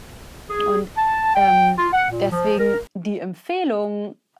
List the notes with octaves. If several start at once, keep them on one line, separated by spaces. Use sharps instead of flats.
G#4
A5
G5
F4
F#5
A#2
F3
A#4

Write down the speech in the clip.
Und ähm, deswegen die Empfehlung,